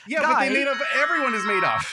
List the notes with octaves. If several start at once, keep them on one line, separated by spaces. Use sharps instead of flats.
G6 G#6 D#7 F#7
E6 F#6 G#6 A#6 C#7
D6 E6 A#6 C7 G7
C6 A6 E7 G7
A#5 C#6 E6 F6 G#6 A#6
D#6 G7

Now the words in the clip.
yeah, but they made up. Everyone is made up.